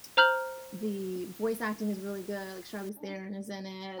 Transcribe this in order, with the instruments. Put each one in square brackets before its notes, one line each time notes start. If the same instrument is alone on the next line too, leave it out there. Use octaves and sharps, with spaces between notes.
[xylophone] C5 A#5 F6 G6 F#7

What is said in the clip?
the voice acting is really good. Like Charlize Theron is in it.